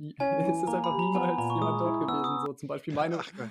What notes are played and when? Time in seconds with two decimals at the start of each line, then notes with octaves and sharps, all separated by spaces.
0.20 C#4 G#5
0.44 E3
0.67 A#3 A#5
0.84 B5
0.91 G4
0.99 A#5
1.15 B3 G#5
1.38 A#2 A#5
1.50 C#6
1.61 G#3 D#6
1.84 E4
2.08 B3 E6
2.24 D#6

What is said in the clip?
es ist einfach niemals jemand dort gewesen. So zum Beispiel meine Ach,